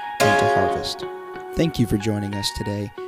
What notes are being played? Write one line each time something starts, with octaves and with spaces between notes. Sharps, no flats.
G#3 C#4 F4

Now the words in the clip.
and to harvest. Thank you for joining us today,